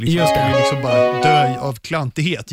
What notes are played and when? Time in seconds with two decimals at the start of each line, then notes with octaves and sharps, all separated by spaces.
0.18 C#4 G#4 D#5
0.53 C#5
0.88 B3 F#4 D#5
1.23 F#5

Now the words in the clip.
Liksom. Just de skulle det. liksom bara dö av klantighet.